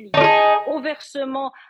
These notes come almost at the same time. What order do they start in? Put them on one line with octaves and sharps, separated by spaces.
D#4 D4 F4 G#4